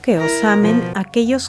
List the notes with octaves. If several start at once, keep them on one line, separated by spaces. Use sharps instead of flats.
E4 A#4
B2 F3